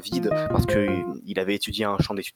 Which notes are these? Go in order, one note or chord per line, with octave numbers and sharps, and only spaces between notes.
F3 F4
D#3 D#5
G#2
B2 F4
G#2 C5
G2 F4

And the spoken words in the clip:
vide parce que il avait étudié un champ